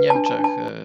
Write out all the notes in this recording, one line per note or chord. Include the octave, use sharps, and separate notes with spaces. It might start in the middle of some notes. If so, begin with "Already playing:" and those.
Already playing: B4
D4 A5
A5
D4
A5